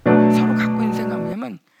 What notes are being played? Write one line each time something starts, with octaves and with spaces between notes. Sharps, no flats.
B2 F#3 A3 D4